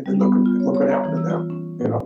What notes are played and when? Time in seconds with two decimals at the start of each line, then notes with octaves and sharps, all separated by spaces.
0.06 G3
0.21 B3
0.46 F4
0.60 C#5
0.75 C#5
0.90 A#5
1.05 E3
1.17 E6
1.30 F4
1.50 C#4
1.81 A2